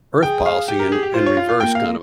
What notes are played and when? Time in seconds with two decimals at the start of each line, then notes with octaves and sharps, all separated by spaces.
0.23 G#4 G5
0.46 F5
0.68 G4 G5
0.79 A#4
0.92 G#4
1.03 G4
1.14 F4 C5
1.26 C#5
1.37 F5
1.49 F5
1.60 A#3 G5
1.75 F5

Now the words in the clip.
earth policy in in reverse kind of